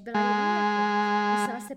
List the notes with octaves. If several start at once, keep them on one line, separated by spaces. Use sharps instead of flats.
G#3